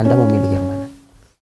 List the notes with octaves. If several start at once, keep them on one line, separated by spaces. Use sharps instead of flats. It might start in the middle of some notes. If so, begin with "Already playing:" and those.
C#4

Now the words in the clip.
Anda memilih yang mana?